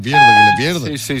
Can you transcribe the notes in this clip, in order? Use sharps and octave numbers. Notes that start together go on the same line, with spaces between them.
G#5